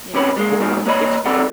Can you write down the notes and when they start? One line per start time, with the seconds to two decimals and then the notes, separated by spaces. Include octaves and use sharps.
0.15 C3 C#4 B4
0.36 G3 G#3 A#3
0.60 G#2 B2 D#3 F3
0.86 A#3 B4 C#5 D#5 B5
1.26 C4 G4 A4 B4 D5 F#5